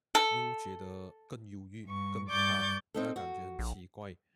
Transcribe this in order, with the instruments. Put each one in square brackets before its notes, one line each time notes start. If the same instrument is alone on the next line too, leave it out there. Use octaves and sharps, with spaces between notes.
[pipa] A4
[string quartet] G2 C#6
G2 D5 C#6 D6 G6 A6
[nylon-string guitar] C4 D#4 A4
F#4
[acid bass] A#1